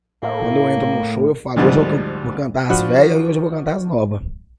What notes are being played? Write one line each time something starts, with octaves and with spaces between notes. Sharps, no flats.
A2 A#3
D2 G#2 F3 G3
F3 D4 F4 F#4 F#5 B5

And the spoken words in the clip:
Quando eu entro no show, eu falo, hoje eu vou cantar as velhas e hoje eu vou cantar as novas.